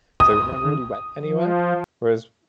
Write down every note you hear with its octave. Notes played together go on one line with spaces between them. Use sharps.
D#6
F3